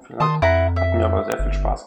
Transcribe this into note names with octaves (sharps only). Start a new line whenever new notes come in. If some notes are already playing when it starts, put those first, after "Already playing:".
D#3 A5 C6 D#6
F2 E4 F#5 A#5
E5
G1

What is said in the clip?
vielleicht. Hat mir aber sehr viel Spaß